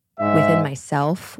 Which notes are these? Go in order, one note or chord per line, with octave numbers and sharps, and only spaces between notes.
G#2 E5